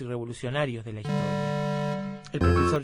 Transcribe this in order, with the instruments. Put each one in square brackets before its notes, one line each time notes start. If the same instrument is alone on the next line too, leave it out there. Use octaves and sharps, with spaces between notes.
[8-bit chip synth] D3 G3
[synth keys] F2 E6 [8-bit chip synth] F4 G6 G#6
[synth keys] C#6 E6